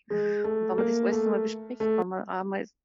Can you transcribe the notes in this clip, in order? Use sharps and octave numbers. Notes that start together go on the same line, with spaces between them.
G#3
A3
A3
A#3
A3
A3